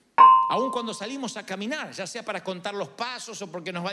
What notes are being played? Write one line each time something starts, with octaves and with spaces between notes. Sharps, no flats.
A#5 C6